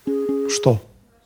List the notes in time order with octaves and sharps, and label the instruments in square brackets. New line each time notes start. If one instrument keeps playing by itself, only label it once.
[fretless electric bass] C#4 [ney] G#4
[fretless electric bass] C#4